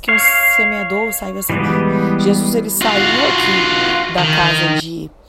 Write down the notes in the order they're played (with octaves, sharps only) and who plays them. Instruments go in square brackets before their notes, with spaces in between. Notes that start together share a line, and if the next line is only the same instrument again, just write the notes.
[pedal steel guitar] C#5 F5
E3 G3 G#3 B3
[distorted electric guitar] F4 F#4
D#3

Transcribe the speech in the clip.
que um semeador saiu a semear. Jesus ele saiu aqui da casa de